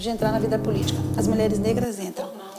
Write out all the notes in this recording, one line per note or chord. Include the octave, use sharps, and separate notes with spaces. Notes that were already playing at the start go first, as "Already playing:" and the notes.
F2 C3 D#3 G#3
G1 F2 C3 D#3
G#1 G#2 E3 G3
B2 G3 C4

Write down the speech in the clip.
de entrar na vida política. As mulheres negras entram.